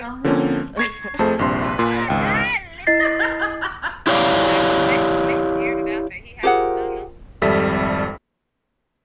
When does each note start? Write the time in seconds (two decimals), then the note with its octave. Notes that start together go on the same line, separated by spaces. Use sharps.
0.24 D3 F3 A#3 C4 C#4
0.77 C#6 G#6 C7
1.19 F2 A3 G#4 C5 A5
1.39 A#1 G2 C3 C6
1.79 A#2 C6
2.09 G#1 C#2 G5
2.87 E4 D#5 A6 C7
4.07 E4 G4 C#5 D5 F5
6.43 F4 G4 G#4 A#4 C5 F#5
7.42 G#1 F2 G3 A4 E5 B6